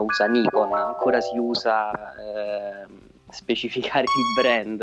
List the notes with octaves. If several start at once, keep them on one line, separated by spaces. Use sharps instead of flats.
D6 F#6 G#6 D#7
G4 C#5 F5 G#5 A5
D#5 F5 A#5 C#6 E6
F#4 B4 D5 E5 F5 G5
C#6